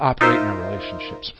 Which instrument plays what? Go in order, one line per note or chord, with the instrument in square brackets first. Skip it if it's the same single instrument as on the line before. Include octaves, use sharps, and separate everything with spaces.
[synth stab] D#4 F4 A#4 C5 E5